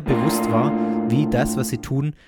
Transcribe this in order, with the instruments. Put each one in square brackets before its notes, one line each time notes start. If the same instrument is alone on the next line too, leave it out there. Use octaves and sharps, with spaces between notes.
[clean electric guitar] A2 A#3 D4 F4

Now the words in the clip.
bewusst war, wie das, was sie tun,